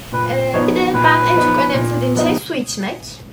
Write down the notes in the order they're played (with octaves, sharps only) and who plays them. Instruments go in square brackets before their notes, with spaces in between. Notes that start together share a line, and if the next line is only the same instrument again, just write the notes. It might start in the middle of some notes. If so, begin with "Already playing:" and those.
[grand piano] A#2 [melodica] B4
[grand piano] F3 B3 D#4 [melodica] C#5
[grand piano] A#2 [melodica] B4
[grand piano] F3 B3 D#4
A#2
F3 B3 D#4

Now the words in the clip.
Ee, bir de ben en çok önemsediğim şey su içmek.